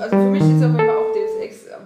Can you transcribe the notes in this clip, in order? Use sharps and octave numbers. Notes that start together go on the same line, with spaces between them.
G3
D#3
A4